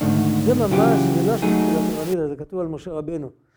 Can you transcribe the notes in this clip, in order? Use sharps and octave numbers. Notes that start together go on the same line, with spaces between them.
D2 G#2 D#3 A3 D4
C#3 E3 F#3 F4 G4
F#3 A3 D#4 G#4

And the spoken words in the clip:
זה ממש, זה לא השפיץ של הפירמידה, זה כתוב על משה רבנו.